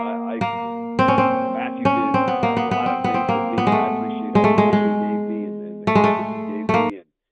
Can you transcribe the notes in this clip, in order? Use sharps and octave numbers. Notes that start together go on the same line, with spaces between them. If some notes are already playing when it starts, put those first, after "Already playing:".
Already playing: A#3
A#3
C4
C#4
C4
C#4
C4
B3
A#3
B3
B3
C4
B3
C4
A#3
B3
G#3
A3
G#3
A3
G#3
G#3
A3
G#3
A3
A3 A#3